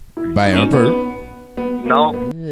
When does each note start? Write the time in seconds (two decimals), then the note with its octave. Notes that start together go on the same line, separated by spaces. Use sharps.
0.17 E4
0.45 D#4
0.53 C#4
0.61 D#4
0.73 B3
1.57 B3
1.86 A#3
2.14 B3